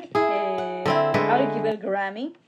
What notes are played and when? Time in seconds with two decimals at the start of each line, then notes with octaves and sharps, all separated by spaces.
0.15 E4 G#4
0.58 F#5
0.86 D3 C4 E4
1.14 D3 G#3 A3 B4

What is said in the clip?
כן. אה, הארי קיבל גרמי